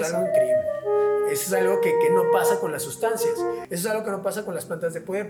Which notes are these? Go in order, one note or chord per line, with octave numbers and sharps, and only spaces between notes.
E5
D5
D#5
D#5
D5
G#4
B4
A#4
A4
A#4
F4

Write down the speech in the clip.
Es eso. algo increíble. Eso es algo que, que no pasa con las sustancias. Eso es algo que no pasa con las plantas de poder.